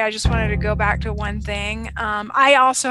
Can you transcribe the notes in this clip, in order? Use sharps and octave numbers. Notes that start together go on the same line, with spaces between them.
G1 C#2 C3 F3